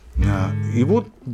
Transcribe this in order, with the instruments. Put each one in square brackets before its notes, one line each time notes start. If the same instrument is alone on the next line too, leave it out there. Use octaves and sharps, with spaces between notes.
[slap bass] G#2 D3